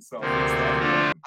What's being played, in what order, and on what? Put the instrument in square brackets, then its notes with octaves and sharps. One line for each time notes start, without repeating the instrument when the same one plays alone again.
[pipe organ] D2 C3 F3 A#3
D3 F3 A3 D4 F4